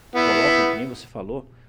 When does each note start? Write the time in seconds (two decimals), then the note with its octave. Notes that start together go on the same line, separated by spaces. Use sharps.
0.16 B3 E4